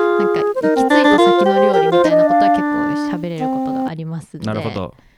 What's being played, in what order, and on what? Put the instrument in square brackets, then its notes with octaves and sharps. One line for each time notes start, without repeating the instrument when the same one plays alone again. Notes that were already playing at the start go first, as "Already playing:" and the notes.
Already playing: [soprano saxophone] F4 [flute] G#4
[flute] C5
[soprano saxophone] D#4 [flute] A#4
[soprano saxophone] C4
[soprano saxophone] D4 [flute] C5
[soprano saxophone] D4
[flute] G#4
[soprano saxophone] F4 [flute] A#4
[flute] C5
[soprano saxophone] G4
[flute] C5
[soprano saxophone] G4 [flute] A#4
[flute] A#4
[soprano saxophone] F4 [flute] C5
[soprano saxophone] D#4
[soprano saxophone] D4 [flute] D#5
[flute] F5
[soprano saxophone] C4